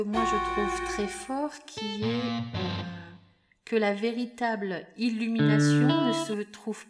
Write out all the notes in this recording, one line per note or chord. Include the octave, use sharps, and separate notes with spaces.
A1 F4 F#4 F#5 G5 C#6
A4
A#2
G2 F3
D3
E4